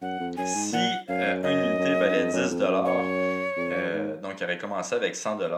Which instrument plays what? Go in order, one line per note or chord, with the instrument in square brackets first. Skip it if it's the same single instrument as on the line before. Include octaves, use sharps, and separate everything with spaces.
[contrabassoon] F#2 [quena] F#5
[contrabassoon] F2
[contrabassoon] F#2 [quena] G#5
[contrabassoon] G#2
[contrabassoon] A#2 [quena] F#5
[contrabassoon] F#2 [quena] F5
[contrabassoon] F#2
[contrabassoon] F#2 [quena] D#5
[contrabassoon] F#2
F2
F#2
F2
F#2
[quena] C#5
[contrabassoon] F2
F#2
G#2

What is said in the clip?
si une unité valait 10$, euh, donc, il aurait commencé avec 100